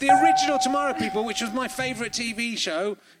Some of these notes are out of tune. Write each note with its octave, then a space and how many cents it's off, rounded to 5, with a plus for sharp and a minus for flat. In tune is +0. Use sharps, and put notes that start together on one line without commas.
G5 -45